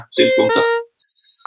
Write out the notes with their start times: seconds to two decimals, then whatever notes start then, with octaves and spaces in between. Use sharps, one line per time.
0.19 C5
0.49 A#4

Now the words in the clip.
synspunkter?